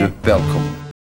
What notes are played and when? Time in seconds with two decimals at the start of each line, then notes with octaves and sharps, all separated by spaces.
0.24 F#2
0.31 E2
0.38 D3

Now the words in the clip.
de Bellecombe.